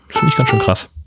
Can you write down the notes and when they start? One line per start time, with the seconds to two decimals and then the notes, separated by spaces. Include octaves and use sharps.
0.16 A4
0.49 G4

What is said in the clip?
Das finde ich ganz schön krass.